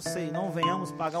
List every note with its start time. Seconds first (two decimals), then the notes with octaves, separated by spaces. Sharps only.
0.06 E3 E5
0.34 E5
0.62 D3 C6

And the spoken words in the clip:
sei, não venhamos pagar